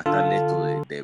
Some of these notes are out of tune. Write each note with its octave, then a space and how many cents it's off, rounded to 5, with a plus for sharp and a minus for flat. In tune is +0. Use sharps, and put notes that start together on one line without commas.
D3 +0 F4 +0 A4 +0